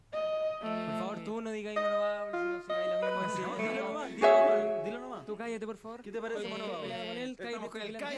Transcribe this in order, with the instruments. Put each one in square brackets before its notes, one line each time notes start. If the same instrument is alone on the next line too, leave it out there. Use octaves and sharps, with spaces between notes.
[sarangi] D#5
A3
[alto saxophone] D#5
F4
D#5
B4
A3
[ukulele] F#4 G#4 C#5 E5